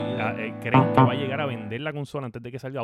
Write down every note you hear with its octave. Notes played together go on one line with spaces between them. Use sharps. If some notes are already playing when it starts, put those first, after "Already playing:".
Already playing: A2 E3 B3 D4
A2 C3 E3 B3 D4
C3